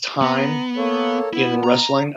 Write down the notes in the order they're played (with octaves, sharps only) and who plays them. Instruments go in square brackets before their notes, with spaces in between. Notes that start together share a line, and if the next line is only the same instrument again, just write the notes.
[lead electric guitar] B3 [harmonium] A#5
[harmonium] A#3 A4 C#5
[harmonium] B3 [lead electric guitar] E4
[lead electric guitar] A#5